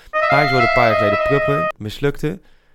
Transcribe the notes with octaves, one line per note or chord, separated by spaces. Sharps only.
D#5
E5
F5
E5
D#5
E5
D#5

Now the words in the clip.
Ajax wilde een paar jaar geleden Prupper, mislukte.